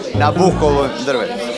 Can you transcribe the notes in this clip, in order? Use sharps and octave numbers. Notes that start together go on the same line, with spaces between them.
G#2
F3
A#1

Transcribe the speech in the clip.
na bukovom drvetu.